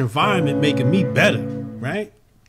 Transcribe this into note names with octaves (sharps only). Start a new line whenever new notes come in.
A2 C#3 C#4 B4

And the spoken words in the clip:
environment making me better, right?